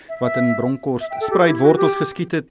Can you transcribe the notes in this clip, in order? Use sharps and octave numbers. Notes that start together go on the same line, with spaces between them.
E5
E5
E5
G5
A4
G4
E4
F#4
G4